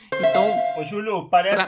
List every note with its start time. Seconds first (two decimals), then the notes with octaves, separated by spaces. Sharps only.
0.12 C5
0.23 E5
0.34 F5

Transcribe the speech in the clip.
Então. Ô, Júlio, parece pra...